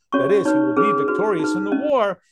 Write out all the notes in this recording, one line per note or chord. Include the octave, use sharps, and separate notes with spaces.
C#4 F#4 C#5 C#6
D#5
D#4 B4 C#5
C#4 G#4 B4
F#4 B4
D#4 B4
C#4 D#5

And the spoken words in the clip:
that is, he will be victorious in the war,